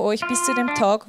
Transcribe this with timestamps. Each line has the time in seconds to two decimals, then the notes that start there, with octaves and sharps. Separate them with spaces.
0.22 F4
0.68 D4